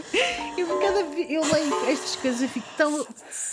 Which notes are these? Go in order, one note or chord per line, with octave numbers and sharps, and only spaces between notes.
A#4 B4 F5
D4 A#5
D#4 F#4 A#4 D5 G#5
D5 E5 A5 C6
D5
F#4 G#4 A4 A5 C6 D#6